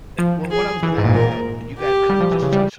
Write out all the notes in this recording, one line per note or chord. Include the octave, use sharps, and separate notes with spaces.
F3
G#4
E3
G#2
A#2
G#2
A#2 A#4
G4
G3
F3
E3
C#3
G3